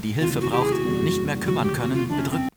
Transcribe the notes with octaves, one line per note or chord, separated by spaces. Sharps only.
F1 D#2 C#3 E3 F4
F#4
G4
G#4
F#4
F#1 E2 B2 G3
E1 D2 C#3 F3 F#4
G4
F#4
F4
G1 F#2 C#3 D4
C#4
C4